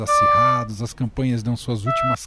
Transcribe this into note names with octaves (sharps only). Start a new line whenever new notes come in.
D5
E5